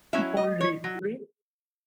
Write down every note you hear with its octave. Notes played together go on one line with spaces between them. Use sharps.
F#3 C#4 E4 E5
D#5
C#5
F#3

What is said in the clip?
qui sont lettrés,